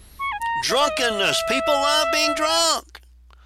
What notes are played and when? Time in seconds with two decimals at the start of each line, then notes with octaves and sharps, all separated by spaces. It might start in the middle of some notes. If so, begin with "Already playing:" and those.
0.19 C#6
0.32 G#5
0.40 A#5
0.69 E5
0.79 E5
0.90 D#5
0.99 E5
2.48 G#5